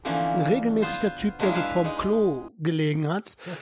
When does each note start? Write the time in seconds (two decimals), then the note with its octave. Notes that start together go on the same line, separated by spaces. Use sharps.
0.05 D3 E3 F3 A#3 C4 C#4
0.82 B3 F4 C5
1.39 F3 F#3 G#3 D4 E4 F5
1.54 E4 B4 E5 F5
1.84 G#3 D#4